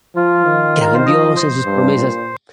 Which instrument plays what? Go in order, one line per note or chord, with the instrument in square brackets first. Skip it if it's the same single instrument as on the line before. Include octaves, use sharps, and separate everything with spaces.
[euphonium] F3 [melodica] F4
[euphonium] D#3
[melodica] A#4
C5
[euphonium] F3 [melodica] D#5
[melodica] C5
[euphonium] G2
A#2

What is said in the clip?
creo en Dios, en sus promesas,